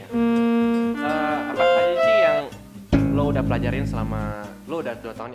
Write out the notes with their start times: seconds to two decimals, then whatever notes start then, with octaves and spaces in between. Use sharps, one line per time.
0.11 A#3
0.96 D4
1.55 C5 F5
1.95 E5
2.92 G#1 A2 C3 C#4